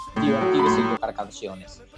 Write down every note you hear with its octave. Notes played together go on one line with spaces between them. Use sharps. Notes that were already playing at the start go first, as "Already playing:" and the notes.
Already playing: C6
A2
F#3
B5
A2 C6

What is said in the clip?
divertirse y tocar canciones.